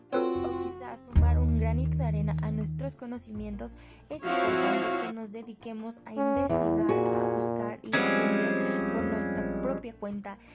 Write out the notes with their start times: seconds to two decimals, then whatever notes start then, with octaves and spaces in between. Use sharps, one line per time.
0.13 C4 F4 F#4 A4 B4 C#5
1.16 D#2 D#3
4.25 F3 C4 E4 F#4 C#5 F5
6.17 C#4
6.49 E2 E3
6.89 A#2 F#4 G#4 G#5
7.93 F3 G3 G#3 C4 C#4